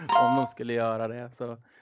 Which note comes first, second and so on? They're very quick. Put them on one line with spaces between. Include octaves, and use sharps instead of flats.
A#5 C6 F5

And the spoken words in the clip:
om de skulle göra det så